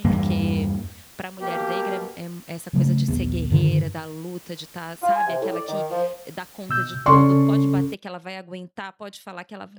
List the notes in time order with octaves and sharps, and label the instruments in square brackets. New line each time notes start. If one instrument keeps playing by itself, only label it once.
[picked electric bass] E2 G2 E3 A#3
[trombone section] B2 A#3 [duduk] G4
[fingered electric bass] C#3 F#3 A3
A#1 D#2 B3
G2 D3 D#3
[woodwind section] F4
G#5
C3
A2
D5
D#3
F3
[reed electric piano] B2 E6 G6
[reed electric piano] C#3 C#4 A4 [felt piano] D5 C6 C#6